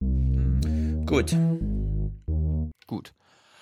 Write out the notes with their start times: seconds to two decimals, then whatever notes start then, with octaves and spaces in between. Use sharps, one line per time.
0.01 C2
0.62 D#2
1.12 D#2
1.32 E3
1.61 G#1
2.28 D#2